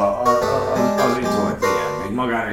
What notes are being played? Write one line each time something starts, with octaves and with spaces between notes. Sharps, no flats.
F#4 A#4 C#6
C2 G2 A3 E5 F#5
G3 G#3 D4
G4 G#4 F5 G5
B1 G#3 G4
D4 F#4 A#4 B4 C6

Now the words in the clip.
a, az, az itt volt, igen. Még magán